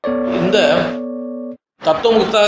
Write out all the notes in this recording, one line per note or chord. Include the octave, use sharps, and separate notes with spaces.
B3 A4 C#5 D5